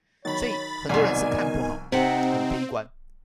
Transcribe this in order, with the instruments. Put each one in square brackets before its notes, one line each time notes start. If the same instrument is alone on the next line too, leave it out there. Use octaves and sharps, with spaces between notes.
[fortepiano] D#3 F#3 [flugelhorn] C#5 [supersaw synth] B5 A6
[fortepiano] C2 F2 C6 [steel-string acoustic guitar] B2 D#3 [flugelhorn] D5 [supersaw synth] G#5
[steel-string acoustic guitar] C3 F#5 [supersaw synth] C4 [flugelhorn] D#4 [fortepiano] C5